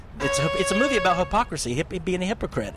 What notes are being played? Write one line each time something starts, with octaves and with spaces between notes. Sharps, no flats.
C#5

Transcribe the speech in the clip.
It's a, it's a movie about hypocrisy, hip, being a hypocrite.